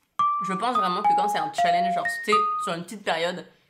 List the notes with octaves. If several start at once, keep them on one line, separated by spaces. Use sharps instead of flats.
D6
D#6
G#5
F5
A#6
D#6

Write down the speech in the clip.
je pense vraiment que quand c'est un challenge, genre, tu sais, sur une petite période,